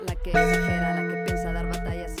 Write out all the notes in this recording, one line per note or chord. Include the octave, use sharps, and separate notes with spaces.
F3 A4 F5 F#6 A#6 C#7